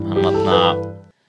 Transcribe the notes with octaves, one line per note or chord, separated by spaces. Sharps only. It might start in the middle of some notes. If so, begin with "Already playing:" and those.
Already playing: G2 E3
G4
A4
B4